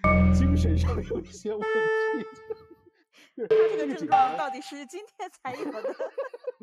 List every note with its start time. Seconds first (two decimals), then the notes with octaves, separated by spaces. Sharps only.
0.04 E1 F#3
1.61 A4
3.51 A4
4.12 G5